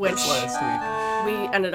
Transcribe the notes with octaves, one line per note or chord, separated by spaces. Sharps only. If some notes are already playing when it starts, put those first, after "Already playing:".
B3 D#5
D4 G5 G#5
A3 A5
B3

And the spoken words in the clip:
Which this last week. we ended